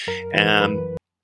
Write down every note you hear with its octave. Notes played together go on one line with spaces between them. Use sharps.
F#2 A#4
E3 B4
F#2 B4